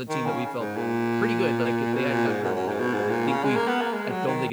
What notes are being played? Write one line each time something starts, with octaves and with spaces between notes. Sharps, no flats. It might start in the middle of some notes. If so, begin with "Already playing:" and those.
D#3
C#3
G#2
A#2
B2
A#2
G#2
F#2
F#2
G#2
B2
G#2
A#2
C#3
G#3
A#3
B3
A#3
G#3
F#3
D#3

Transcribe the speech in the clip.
a team that we felt pretty good. Like if they hadn't gotten hurt, we I think we I don't think